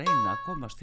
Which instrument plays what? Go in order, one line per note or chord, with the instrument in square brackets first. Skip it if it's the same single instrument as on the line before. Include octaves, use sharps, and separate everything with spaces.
[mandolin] C#5